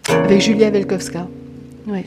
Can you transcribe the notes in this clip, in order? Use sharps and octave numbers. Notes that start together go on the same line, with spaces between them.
E2 C#3 A#3 C#5 D5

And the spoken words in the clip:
Avec Julia Velkovska. Oui.